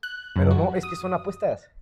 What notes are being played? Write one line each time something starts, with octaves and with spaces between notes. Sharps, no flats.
F#6
F#2
F#4
D#6